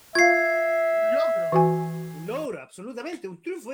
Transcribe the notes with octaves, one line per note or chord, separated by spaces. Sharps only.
F4 E5 F5 G#6 C7
E3 F#4 G#5